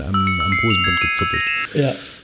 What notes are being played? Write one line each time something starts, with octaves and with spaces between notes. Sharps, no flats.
E6
C#7
E6
C7
F7
G#6
D#7
E6
A#6
E7